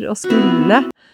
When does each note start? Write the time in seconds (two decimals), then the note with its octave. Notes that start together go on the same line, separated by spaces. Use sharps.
0.24 F#4
0.30 B3 C4 E4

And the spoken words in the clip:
å skulle